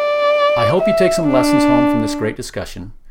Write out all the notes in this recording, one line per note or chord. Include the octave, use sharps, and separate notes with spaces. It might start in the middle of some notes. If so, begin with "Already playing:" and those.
Already playing: D5
E5
D4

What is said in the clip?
I hope you take some lessons home from this great discussion,